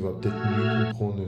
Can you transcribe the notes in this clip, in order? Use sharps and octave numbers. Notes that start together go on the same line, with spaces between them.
A3 F#4 E6 F6 G#6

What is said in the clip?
va peut-être mieux comprendre